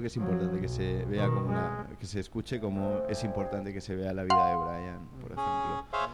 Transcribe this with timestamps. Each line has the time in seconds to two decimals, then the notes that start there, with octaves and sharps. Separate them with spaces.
0.17 F3 F#3
0.58 B1
1.16 B2 D#3
1.48 G#3
2.48 A2
2.76 F3 G#3 A3 C4
2.90 A4 D#5 F#5
3.07 G3 E4 G4 G#5
3.26 F3
3.39 G2 C3 C4 G#4
4.30 F5 F#5 C6
5.37 C#4 G#4
5.93 G#4 C5 C#5 E5 F5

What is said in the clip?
que es importante que se vea como la, que se escuche como es importante que se vea la vida de Brian, por ejemplo,